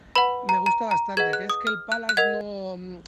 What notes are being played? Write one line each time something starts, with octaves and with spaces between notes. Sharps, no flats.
B4 F#5 B5
A#5
A#5
A#5
G#4 B4 D#5 F#5 G#6
F#6
D#6
F6
F#6
F#6
A#4 D#5 F#5 G#6